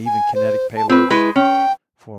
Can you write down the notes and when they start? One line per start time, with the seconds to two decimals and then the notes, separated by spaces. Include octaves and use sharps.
0.06 G#5
0.35 C5
0.76 A5
0.89 C4 F4 B4
1.10 G#3 E4 B4
1.36 C#4 G5